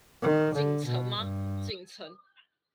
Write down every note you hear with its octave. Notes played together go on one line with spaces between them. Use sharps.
D#3
D3
B2
G2